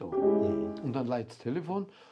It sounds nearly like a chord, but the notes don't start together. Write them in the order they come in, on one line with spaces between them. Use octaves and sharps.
G4 C#4 G#3 E4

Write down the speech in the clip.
da. Und dann leitet das Telefon